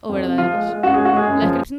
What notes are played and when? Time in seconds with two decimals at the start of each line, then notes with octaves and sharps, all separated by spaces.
0.09 F2
0.24 C3
0.38 F3 F4
0.53 G#3
0.69 G#3
0.83 F#2 F#4
0.94 G#4
0.97 G#3
1.05 F#4
1.13 G#3 G#4
1.27 F#2
1.42 F3